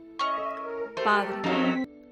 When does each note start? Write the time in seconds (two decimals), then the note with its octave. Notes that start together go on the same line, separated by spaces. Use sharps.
0.19 C#4 D#5 E5 C#6
0.53 A#4
0.97 A3 G4 A#4 C5
1.44 F2 F#3 C4 D#4 F5 B6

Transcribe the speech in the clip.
Padre,